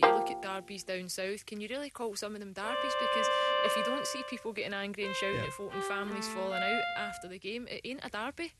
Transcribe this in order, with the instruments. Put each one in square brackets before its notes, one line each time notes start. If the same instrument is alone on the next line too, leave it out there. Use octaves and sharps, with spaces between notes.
[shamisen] F3 A#3 G4
[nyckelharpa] C5 D5
C5
G4
A3
F5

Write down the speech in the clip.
You look at derbies down south. Can you really call some of them derbies? Because if you don't see people getting angry and shouting Yeah. at folk and families falling out after the game, it ain't a derby.